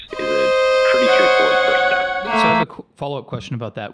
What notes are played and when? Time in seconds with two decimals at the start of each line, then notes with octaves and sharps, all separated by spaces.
0.14 C5 D#5
1.05 C#5 F#5
2.26 A3 A#3